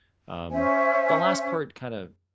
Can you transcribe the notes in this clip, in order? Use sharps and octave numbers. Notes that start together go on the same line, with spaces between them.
C#4 C5 E5 G#5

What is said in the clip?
Um, the last part kind of